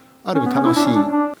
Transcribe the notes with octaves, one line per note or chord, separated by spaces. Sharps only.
C#4
B3
C#4
E4
D4
C#4
D4
D4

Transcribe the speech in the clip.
ある意味楽しい